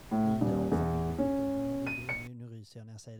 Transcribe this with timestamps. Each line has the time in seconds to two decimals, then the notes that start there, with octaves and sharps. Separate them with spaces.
0.11 A2
0.41 D#1
0.71 E2
1.18 C#4
1.87 D#7
2.09 C#7